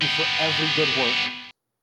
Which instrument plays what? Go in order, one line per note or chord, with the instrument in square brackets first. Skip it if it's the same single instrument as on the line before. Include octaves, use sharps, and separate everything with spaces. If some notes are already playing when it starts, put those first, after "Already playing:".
[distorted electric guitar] B3 G4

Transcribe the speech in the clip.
you for every good work.